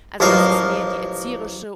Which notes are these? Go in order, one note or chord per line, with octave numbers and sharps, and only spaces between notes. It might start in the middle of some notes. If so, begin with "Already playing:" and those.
A1 F3 F#3 A#4 D#5 F5